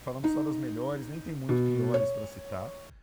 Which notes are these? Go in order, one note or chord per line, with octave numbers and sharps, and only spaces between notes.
D#4
B2
C#5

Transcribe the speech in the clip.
Falamos só das melhores, nem tem muito piores para citar.